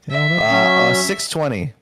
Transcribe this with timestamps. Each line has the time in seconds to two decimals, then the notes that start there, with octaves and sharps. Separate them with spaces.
0.11 E5
0.51 F#3 C#4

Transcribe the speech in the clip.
Hell no. Uh, uh six twenty.